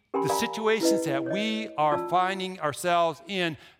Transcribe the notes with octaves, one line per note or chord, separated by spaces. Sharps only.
G4 A#4 G5 G#5 B5 C6
A#4 D5 F5 G#5 A#5 B5
E4 B4 D#5
C#5 D#5
F4 D5 A5 E6